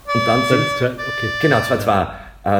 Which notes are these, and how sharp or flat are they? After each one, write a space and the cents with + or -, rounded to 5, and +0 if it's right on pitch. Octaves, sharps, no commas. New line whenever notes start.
D5 -40
D5 +0